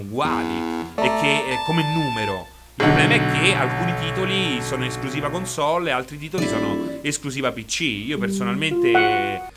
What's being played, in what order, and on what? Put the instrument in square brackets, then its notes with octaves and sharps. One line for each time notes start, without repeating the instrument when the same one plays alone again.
[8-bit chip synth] E2
[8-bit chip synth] A3 [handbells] D5 A#5
[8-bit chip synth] A5
[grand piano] B1 D3 D#4 F#5
[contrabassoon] D#1 [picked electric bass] E3 [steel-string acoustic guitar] E4 D5
[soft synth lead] G3
F4
[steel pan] F#5